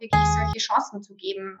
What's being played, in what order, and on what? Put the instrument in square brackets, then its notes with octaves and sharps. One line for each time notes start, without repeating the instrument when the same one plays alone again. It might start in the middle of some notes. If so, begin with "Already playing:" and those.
[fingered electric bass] D#2 D#3 G#3 [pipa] G#4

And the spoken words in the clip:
wirklich solche Chancen zu geben.